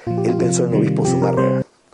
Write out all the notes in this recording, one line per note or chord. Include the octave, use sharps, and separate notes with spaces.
A#2 F3 F4
G4
F4
C3 F3 F4
C3 D#3 G3
C3 F3 G4
A#4
C3 G3 C5